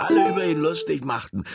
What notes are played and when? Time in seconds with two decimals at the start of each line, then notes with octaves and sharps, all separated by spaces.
0.10 E4
0.18 G5
0.25 A4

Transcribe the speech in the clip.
alle über ihn lustig machten.